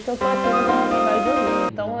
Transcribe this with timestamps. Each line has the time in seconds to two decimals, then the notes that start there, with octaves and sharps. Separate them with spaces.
0.21 G3 C4 C6
0.36 C6
0.44 C4 F4
0.52 D#6
0.60 F4
0.68 A#3 D#4 C6
0.91 C4 F4 D#6
1.15 F4
1.25 D#4
1.36 C4
1.46 A#3 D#4